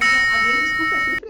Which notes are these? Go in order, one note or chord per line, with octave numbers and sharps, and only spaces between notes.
E6 A#6 C#7